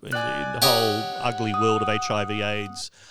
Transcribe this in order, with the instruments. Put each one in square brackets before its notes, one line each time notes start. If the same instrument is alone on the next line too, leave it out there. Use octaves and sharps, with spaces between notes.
[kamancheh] D5 G#5 [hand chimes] F#6
[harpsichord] G4 C#5 D#5 [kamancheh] F#5
[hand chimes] D#6